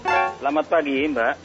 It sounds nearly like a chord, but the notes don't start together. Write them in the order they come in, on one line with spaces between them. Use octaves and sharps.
F#4 A5 F5 C#5 G5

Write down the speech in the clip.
Selamat pagi Mbak.